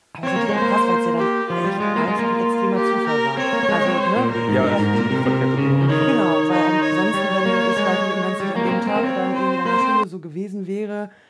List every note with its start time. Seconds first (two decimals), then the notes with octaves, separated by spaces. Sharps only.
0.23 C4 C#5
0.36 A#3
0.49 G#3
0.55 C5
0.62 A#3
1.18 G4
1.49 F3 F4
1.65 G3
1.80 G#3 F4
1.96 A#3
2.08 G#3
2.19 A#3
2.75 G4
3.06 A#4
3.37 C4 C#5
3.53 A#3
3.63 A#3
3.69 G#3
3.85 C4
4.00 C5
4.16 A#2
4.31 A#2 A#4
4.48 G#2
4.64 G2
4.78 G#2
4.94 A#2
5.10 C3
5.25 C3
5.57 C#3
5.81 F3
5.89 D#3 C#5
6.51 D#4
6.83 C#5
7.14 G3
7.45 A#3
7.76 G#3
8.40 G3
8.56 A#3
8.66 C4
8.72 A#3
8.87 C4
8.96 A#3
9.03 C4 C#5
9.34 C5
9.65 A#3 C5
9.81 C4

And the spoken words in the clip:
Aber es ist natürlich auch krass, weil es ja dann echt einfach ein extremer Zufall war. Also, ne? Ja, also die Verkettung war verrückt. Genau, weil ansonsten, wenn du es vielleicht nicht, und wenn es nicht an dem Tag dann irgendwie in der Schule so gewesen wäre,